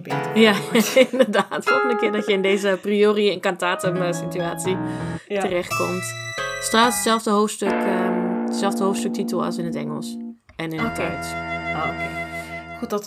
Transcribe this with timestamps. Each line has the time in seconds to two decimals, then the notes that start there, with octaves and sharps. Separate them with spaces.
0.10 C#3 E3 G#3 B3 A4
1.67 G#4 E6 F6
3.62 D#5
3.84 E3
3.95 C#4
4.14 G#5
4.39 G#5
4.64 B1
5.00 E2
5.71 A#2 E5 D6 B6
6.38 F#1 G#4 C5 C#5
6.83 F1 G3 G#5
7.66 A#3 D4 F4 A4 B4 D#5
10.78 E2 F5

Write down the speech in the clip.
beter. Ja, inderdaad. Volgende keer dat je in deze priori incantatum situatie ja. terechtkomt. Het is trouwens hetzelfde hoofdstuk, ehm, hetzelfde hoofdstuktitel als in het Engels. En in het. Duits. Oh, oké. Goed dat